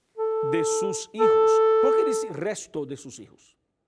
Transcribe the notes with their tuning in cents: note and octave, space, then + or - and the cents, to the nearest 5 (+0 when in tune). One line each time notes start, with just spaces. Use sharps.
A4 +5
A4 +5